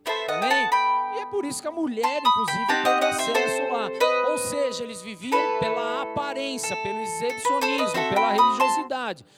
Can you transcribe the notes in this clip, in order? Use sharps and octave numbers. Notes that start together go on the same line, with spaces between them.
B3 F#4 A4 C5 E5
D#5 F#5
G5
F#5 A5
G5 B5
A5 C6
B5 D#6
G5 B5
C4 D#4 G4 F#5 A5
D#5 F#5
D#5 F#5
C5 E5
A4 C5
B4 D#5
A3 E4 A4 B4
A4
A4
B4
A4 C5
B4 D#5
C4 F#4 A4 C5 E5
G5 B5
B5 D#6
A5 C6